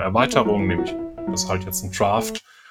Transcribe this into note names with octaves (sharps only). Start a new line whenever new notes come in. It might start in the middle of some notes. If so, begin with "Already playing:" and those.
B3
A3
F#3
E3
F#3
F#4
E4
E4
E4
F#3
A3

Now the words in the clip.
Erweiterung, nämlich das ist halt jetzt ein Draft.